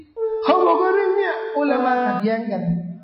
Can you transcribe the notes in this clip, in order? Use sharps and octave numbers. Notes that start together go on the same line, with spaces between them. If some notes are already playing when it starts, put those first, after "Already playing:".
A4
B3